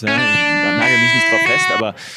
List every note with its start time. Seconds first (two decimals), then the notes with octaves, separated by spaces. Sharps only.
0.08 C#4
0.18 D4
0.82 E4
1.46 F#4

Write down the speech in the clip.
Ja. Nagel mich nicht drauf fest, aber